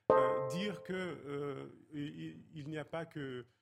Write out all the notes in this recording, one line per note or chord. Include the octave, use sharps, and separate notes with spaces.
A4 C5 D#5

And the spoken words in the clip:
euh, dire qu'il il, n'y a pas que